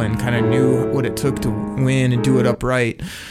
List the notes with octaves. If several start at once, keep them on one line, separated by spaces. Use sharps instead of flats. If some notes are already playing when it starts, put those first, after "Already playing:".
Already playing: D#2 D#3 G#3
A2 F#3 A3 E4 A4
D#2 D#3 G#3
G#3 D#4 A4